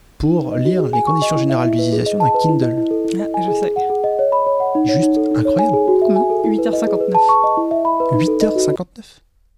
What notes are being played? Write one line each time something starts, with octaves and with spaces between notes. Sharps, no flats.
D#4
B4
D#5
F#4
G#4
G#5
C#6
D#5
E4
E5
E4
B4
G#4
D#5
A5
B4
E4
D#5
E4
A4
E4
D#5
G#5
G#4
G#4
F#5
G#4
D#5
C#5
B5
C#5
F#5
D#4
C#5
D#4
A4
D#4
C#5
G#5
G#4
F#4
E5
G#5
A4
E4
B4
D#5
G#4
B4
A5
C#6
D#5
E4
E5
B5
B4
D#4
A4
D#5
F#4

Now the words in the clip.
pour lire les conditions générales d'utilisation d'un Kindle. Ah, je sais. Juste incroyable. Combien? 8h59. 8h59